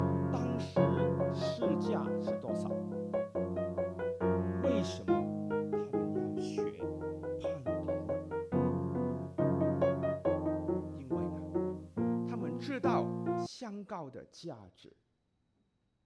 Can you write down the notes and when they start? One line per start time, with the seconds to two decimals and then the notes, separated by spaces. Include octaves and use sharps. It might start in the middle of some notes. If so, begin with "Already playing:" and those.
Already playing: F#2 C#3 F3
0.76 F#2 C#3 F3 C#5
0.97 B4
1.20 C#5
1.41 D#5
1.62 G#2 F3 C#5
1.84 A#4
2.06 B4
2.27 C#5
2.48 G#2 F3 D#5
2.70 C#5
2.92 B4
3.14 C#5
3.35 F#2 F3 C#5
3.56 D#5
3.78 C#5
3.99 B4
4.21 F#2 F3 A#4
4.64 C#4
5.08 G#2 D#3 F4
5.50 A#4
5.73 G#4
5.93 G#2 D#3 G#4
6.15 F#4
6.37 F#4
6.58 G#4
6.80 F2 D#3 A#4
7.01 A#4
7.23 B4
7.44 C#5
7.66 F2 D#3 D#5
7.88 C#5
8.09 C#5
8.31 A#4
8.52 F#2 C#3 F3 B3
8.95 B3
9.38 F#2 C#3 F3 D#4
9.61 D#4
9.82 C#5
10.03 D#5
10.25 F2 D#3 C#5
10.46 D#4
10.68 F#3
11.10 F2 D#3 F3
11.55 F#3
11.96 A#2 F3 A#3
12.40 B3
12.83 A#2 F3 F4
13.26 F4